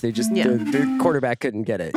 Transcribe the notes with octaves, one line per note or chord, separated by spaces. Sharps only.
A3
D#4
D4
C4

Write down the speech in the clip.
They just Yeah. the, the quarterback couldn't get it.